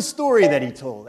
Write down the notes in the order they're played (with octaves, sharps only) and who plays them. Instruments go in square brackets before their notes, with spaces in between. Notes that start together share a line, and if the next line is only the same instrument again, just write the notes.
[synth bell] D5